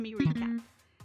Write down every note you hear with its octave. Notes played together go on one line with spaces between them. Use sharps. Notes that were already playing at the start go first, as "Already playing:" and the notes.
C#4
D#3
B3
A#3